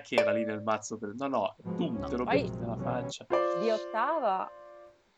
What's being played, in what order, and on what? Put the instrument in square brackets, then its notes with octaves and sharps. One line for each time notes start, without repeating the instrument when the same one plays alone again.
[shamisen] D5
[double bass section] G#2 B2 F3 G#3
C#2 C#4
A#1 F#2 C3 F3 F#3 G#3
B2 D3 E3 G3 C#4
[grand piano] F4 C5 D5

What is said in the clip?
che era lì nel mazzo per... No, no, tu No, te lo poi- becchi nella faccia. Di ottava,